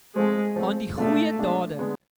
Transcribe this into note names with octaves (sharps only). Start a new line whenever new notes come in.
F3 G#3 A3 C4
F3 A3 C4
B2 G#3 A3 D4 F4
B2 G#3 D4 F4
D3 G#3 B3